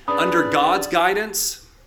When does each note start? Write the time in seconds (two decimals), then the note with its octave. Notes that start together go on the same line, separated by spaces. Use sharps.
0.08 C#4 D4 G#4 B4 D5 B5 D#6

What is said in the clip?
under God's guidance,